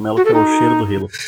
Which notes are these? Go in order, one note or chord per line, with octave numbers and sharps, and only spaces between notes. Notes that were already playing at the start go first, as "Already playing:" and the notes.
F#4
A4
D#4